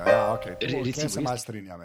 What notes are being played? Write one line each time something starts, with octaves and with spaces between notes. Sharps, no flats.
C5 D5 D#5 G5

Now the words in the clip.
Ja, okay. Recimo, se malo strinjam.